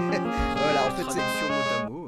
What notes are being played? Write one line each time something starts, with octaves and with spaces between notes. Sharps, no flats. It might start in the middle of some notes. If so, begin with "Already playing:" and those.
Already playing: F3 G4
C#4
A#3 G#4
C#4
G3 G#4
C4
G4
C4
G#3 C5
G#3
G#3 C#5
G#3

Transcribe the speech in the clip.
voilà, en fait, traduction mot à mot.